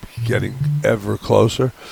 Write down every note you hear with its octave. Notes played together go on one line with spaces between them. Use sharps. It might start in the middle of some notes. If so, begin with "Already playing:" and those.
A#2
C3
D3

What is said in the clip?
getting ever closer,